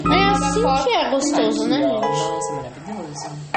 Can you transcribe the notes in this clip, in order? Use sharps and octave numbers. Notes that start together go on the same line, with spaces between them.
G#1 F3 D4 D#6 E6
D4 E4
A4 A#4 C5 G#5 B5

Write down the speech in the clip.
É assim que é gostoso, né, gente? Nossa, maravilhoso.